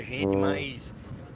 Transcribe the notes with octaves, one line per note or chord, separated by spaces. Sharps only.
G2